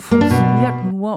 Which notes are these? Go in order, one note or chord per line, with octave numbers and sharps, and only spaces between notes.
A#3
D4
B2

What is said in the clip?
funktioniert nur